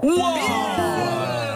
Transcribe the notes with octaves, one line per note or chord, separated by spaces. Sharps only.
C4
A3
F4